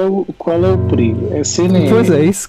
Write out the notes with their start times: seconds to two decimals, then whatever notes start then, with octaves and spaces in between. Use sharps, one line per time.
0.52 F#2 A#2
1.57 A2 F#3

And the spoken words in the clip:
é o, qual é o perigo? A cena é, pois é isso,